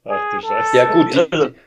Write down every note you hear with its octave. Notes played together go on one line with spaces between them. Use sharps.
G#4
A4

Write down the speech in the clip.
ach du Scheiße. Ja, gut, die, Also,